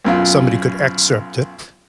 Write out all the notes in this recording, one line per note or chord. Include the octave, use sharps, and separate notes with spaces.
B1 F#2 F4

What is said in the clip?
somebody could excerpt it,